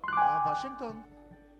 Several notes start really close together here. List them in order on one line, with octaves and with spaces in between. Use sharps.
C6 F#6 D6 G#5 G5